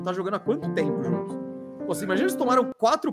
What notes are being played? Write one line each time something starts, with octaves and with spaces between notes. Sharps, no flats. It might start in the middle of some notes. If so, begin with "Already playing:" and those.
Already playing: F3
D3
F3
G3
A#3
G3
F3
G3
C4
D4
D4
C4
C4